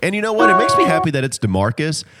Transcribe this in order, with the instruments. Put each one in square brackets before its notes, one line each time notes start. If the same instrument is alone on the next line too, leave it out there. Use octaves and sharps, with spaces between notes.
[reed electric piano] E4 [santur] F#4 [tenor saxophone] C#5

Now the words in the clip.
And you know what? It makes me happy that it's DeMarcus.